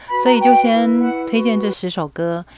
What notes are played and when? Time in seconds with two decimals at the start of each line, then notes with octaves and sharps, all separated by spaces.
0.09 F#4 B4 B5
0.24 A#5
0.39 G5
0.70 E4 B4
1.00 F#5
1.30 F#4 B4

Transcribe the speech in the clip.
所以就先推荐这十首歌。